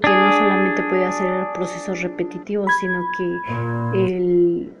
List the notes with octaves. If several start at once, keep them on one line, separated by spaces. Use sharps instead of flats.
D4 G#4
B5 G#6
A#2